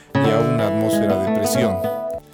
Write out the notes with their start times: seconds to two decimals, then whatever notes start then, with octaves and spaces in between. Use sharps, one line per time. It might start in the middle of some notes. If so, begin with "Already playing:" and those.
0.15 C#3
0.24 D3 E5 F#5
0.58 E3
0.93 G#3
1.10 B3
1.27 A3
1.44 B3
1.55 C#4
1.61 B3
1.84 B3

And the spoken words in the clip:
y a una atmósfera de presión.